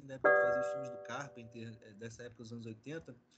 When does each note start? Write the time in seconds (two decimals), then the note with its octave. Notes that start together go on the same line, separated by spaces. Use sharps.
0.24 G4 B4 D5 F#5 C#6 D#6